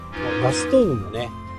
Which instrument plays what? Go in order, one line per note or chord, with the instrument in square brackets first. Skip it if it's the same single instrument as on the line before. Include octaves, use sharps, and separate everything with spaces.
[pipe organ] G#2 C#4 F4 [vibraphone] D#4 B4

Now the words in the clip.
まあ、ガスストーブもね